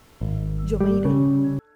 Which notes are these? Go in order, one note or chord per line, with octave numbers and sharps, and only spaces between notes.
G#1
G3
C#3